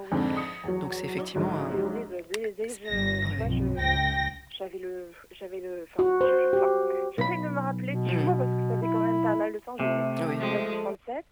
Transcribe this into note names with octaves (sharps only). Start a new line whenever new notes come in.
F2 G#2 D3 C4 D4
D#6 C#7
E2 F#3
A#1 G#2 D3 F#3
G1 A#6
B1 F2
C#2 G5 A#6
F#4
C5
G4
B1 B5
B2
E4
C3 A3
F3 G#3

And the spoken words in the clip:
oui. Donc c'est effectivement un... C'est horrible. Dès, dès que je, Ouais. j'avais le, j'avais le, enfin, je, je- enfin, j'essaye de me rappeler, tu Mhm. vois, parce que ça fait quand même pas mal de temps. J'ai Oui. bientôt 37